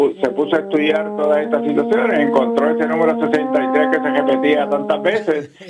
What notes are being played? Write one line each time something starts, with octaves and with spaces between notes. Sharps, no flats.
G3
G#3
A#3
C4
C4
G#3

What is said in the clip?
se puso a estudiar todas estas situaciones encontró ese número 63 que se repetía tantas veces